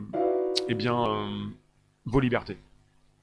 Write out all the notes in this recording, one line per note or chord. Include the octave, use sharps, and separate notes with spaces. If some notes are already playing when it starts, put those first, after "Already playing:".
D#4 E4 F#4 B4 D5 F5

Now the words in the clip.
eh bien, vos libertés.